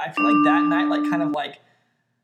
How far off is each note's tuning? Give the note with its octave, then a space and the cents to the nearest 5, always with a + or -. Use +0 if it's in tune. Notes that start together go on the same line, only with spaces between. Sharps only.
D4 +15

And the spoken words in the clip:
I feel like that night like kind of like